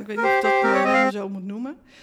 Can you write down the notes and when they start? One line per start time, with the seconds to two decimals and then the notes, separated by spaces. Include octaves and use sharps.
0.17 A#4
0.23 G4 C5
0.43 G4 C5
0.63 C4 A#4
0.74 C#5
0.84 C4 D#5
0.93 F5